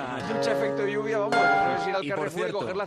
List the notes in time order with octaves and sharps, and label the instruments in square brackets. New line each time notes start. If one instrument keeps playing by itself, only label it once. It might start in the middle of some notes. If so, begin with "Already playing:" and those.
[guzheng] C#3 A#3
[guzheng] G3 G#5 [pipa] F5